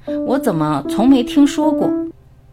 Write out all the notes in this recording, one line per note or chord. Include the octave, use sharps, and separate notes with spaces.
D4
E4
D4
E4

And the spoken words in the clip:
我怎么从没听说过？”